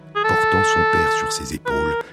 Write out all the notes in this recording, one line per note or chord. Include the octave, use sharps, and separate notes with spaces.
G#4
A4
B4
A#4